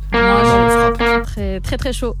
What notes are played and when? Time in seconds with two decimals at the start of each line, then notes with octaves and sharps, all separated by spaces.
0.14 A#3
1.00 A#3